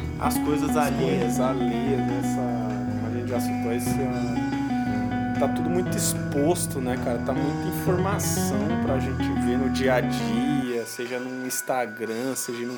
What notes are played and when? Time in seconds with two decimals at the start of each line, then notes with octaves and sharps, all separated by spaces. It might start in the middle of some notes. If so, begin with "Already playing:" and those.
Already playing: E1 D#2
0.25 B3
0.35 C#4
0.52 C#4
0.69 B3
0.85 C#2 C#3 A#3
0.98 E3
1.10 F#3
1.23 B3
1.36 B3
1.49 C#4
1.60 B3
1.73 A#3
1.86 B1 B2 B3
1.98 B3
2.10 C#4
2.23 B3
2.86 G#1 G#2
3.36 B3
3.86 C#2 B2 B3
4.36 C#4
4.52 C#4
4.70 B3
4.86 A#1 G#2 B3
5.11 B3
5.36 B3
5.85 A#1 G#2 E3
6.86 F#1 E2 B2
7.36 D#3
7.86 G#1 F#2 C#3 E3
7.99 F#3
8.12 E3
8.23 E3
8.37 F#3
8.53 G#3
8.70 A#3
8.86 E1 E2 B2 B3
9.20 C#4
9.36 B3
9.86 C#2 C#3
10.03 B3
10.20 A#3
10.37 B3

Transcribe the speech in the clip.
as coisas alheias. Coisas né? alheias, né? Essa, como a gente já citou, esse. Tá tudo muito exposto, né, cara? Tá muita informação pra gente ver no dia a dia, seja no Instagram, seja no